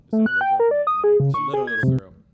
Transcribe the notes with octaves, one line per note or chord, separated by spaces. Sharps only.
A3
F#6
G5
A#4
D5
D#6
G#4
C#3
C#6
G#4
G#6
C3